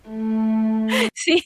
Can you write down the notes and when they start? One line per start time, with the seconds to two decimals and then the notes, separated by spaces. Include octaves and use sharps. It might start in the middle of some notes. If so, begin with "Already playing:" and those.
0.09 A3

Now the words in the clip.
Sí.